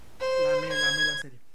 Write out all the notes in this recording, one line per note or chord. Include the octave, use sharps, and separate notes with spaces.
C5
G#6